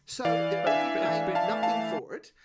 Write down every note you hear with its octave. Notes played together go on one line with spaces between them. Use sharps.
E3 D5 F5
D4 E5 G#5
E3
F5 A5
A3
F5 A5